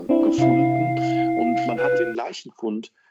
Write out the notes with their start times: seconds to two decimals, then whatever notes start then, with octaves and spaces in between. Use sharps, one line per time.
0.09 C4 D4 E4
0.38 C3 E4 F5
1.77 B4